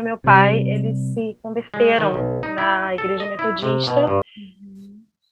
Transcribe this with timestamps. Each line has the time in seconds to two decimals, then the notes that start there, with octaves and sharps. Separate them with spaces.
0.24 C3 G3
1.74 G#3
1.98 D#3
2.14 B1
2.43 D#4
2.58 E4
2.98 A4
3.20 D#5
3.39 E4
3.63 C3
3.87 B2
4.07 G2